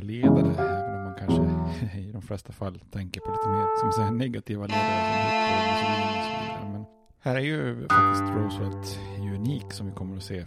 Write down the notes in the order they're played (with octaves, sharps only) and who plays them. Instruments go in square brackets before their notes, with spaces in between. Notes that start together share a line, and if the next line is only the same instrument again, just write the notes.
[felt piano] F#2 C#3 E3 G#3
G4 F5
E2 B2 F#3
[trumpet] A4
[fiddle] A3 F4
[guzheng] G2 [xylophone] D#6 F#6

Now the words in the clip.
ledare. Även om man kanske i de flesta fall tänker på lite mer ska man säga, negativa ledare som Hitler och Mussolini och så vidare. Men här är ju faktiskt Roosevelt unik som vi kommer att se.